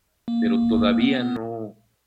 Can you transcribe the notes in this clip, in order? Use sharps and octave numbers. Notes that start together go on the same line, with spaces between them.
A#3
B3